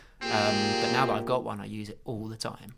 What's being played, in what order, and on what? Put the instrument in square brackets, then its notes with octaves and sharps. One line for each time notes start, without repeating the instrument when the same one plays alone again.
[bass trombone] A#2 [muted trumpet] C4 [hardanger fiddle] G4 G#4